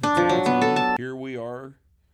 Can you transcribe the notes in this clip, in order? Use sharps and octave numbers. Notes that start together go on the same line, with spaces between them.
D4
F3
F#3
B3
A4
A5